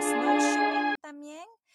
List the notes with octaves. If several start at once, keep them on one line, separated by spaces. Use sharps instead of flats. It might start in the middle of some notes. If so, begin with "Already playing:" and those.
Already playing: D4 F4 G#4
G#5